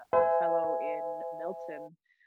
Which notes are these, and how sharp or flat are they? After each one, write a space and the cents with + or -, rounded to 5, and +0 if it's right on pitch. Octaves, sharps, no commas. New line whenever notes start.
C5 -40 E5 +0 G#5 +0